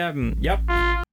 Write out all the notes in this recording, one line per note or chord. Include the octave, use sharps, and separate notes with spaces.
A1
F4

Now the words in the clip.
Japp.